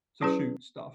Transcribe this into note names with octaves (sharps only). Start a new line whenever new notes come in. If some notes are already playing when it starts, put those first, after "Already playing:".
F#3 C#4 E4 G#4 B4